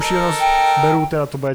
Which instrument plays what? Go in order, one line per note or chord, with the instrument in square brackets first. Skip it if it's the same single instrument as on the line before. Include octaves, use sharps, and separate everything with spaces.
[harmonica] D#4 A4 A#4
[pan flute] G5